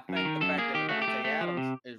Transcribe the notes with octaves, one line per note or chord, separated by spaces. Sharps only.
F#2
A#4
D#3
F#2 A4
A#3 G#4
D#3 G4
A3 F#4
G4
A3
A3
F3
C3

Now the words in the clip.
think the fact that Davante Adams is